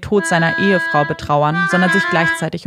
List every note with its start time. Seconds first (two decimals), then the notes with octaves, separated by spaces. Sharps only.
0.17 E4
1.52 G4
1.70 F4
1.87 E4
2.03 F4
2.20 E4